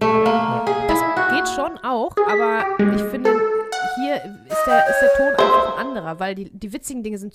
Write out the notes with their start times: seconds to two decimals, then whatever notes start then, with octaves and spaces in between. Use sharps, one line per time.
0.01 A3
0.26 A#3
0.67 G#4
0.89 E4
1.17 F#4
2.17 G#4
2.29 B6
2.60 G4
2.79 G#3
3.25 A4
3.72 F#5
4.51 D#5
4.69 G5
4.86 C#5
5.06 C#5
5.38 C5 E5